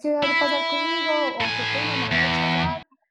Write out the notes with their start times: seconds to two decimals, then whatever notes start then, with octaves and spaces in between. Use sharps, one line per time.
0.23 E4
1.40 A2 G#5
2.12 E2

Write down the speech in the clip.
¿qué va a pasar conmigo? O qué pena, me van a rechazar,